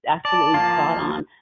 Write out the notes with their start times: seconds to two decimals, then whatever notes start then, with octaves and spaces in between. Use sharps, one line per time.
0.25 D5 A5
0.54 F3 A#3 F4